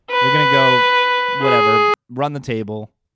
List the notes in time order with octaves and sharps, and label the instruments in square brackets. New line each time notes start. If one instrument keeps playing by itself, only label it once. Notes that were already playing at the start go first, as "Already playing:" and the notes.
[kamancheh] B4
G#4